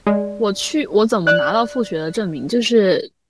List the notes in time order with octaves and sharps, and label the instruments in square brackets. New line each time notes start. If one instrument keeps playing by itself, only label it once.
[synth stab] G#3 [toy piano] D5
[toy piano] D5 [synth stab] F#6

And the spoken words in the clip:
我去，我怎么拿到复学的证明？就是